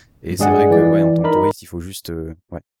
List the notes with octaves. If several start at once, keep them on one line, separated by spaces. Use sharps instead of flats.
G2 G#3 G#4 D5 F#5
E3 D5
D#4 A#4 B5